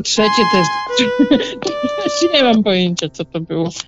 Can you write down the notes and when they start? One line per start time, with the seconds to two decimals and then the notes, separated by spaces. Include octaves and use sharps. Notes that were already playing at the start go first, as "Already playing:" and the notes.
0.18 G#5 C6
0.89 B4
1.65 D5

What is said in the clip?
trzecie też, też nie mam pojęcia, co to było.